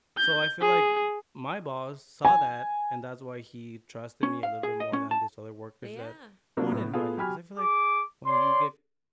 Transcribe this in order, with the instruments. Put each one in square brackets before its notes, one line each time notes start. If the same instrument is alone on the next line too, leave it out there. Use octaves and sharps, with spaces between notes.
[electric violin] G6
G#4
[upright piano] G#5
[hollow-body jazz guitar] C#4
F5
G#4
D#5
C#4
A5
[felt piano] C3 F#3 A#3 B3 D4 F4
A2 B3
B3 F4 G#4 A4 F5
F#3 G4 G#5 B5 F6
[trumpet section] G#4 D6
[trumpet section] C#5 D5 [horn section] C6